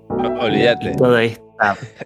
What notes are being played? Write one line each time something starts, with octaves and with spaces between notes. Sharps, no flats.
B1 B2 A3
G5
E5
G5
D2 C#3 F#3 A3 F#5
E1 D2 C#3 G3